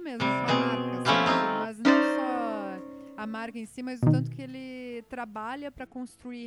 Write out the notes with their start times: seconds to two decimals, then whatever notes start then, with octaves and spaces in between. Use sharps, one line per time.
0.20 C3 G3
0.48 B2 C4 G#4
1.05 F3 A3 C#4 E4 F4 G4
1.26 C4 D#4 F4 G4
1.85 C#4 D#4 C5 D5
4.03 B2 D#3